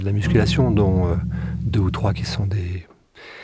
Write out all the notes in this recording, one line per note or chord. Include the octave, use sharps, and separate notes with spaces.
D2 A#2 D#3 F3 F#3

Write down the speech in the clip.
de la musculation, dont euh, deux ou trois qui sont des,